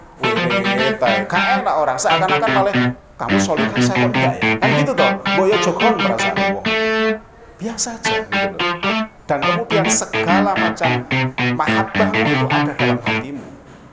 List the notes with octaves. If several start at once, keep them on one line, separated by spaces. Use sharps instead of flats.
A3
F3
G3
G3
A3
G3
G3
E3
D3
C3
B2
G2
A2
B2
B2
C3
A2
C3
D3
G3
G3
F3
A3
G3
G3
G3
A3
A3
G3
F3
G3
A3
F3
E3
A2
A2
G2
A2
B2
C3
B2
A2
G2
A2
D3
C3
D3
B2
A2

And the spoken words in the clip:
Wirid, gak enak orang. Seakan-akan malah kamu solihah, saya kok enggak ya? Kan gitu toh. Mbok yo jogon perasaan wong itu. Biasa aja gitu loh. Dan kemudian segala macam mahabbahmu itu ada dalam hatimu.